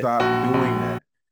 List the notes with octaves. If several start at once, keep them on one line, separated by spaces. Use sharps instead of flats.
A#1 F#4
A#1